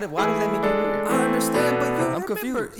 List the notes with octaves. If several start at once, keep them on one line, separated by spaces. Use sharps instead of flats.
E3 A3 E4 G#4
G#3 D4 A4
E3 A3 C4
B2 B3 D4 A4
C3